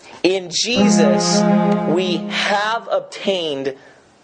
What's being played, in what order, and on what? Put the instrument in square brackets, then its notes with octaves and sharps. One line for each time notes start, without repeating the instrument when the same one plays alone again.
[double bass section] F3 G#3